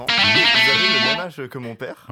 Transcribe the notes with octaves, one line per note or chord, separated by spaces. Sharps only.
A#3
G3
A3
A3
A#3
A3